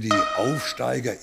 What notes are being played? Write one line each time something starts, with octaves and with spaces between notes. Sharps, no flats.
D#5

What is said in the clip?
die Aufsteiger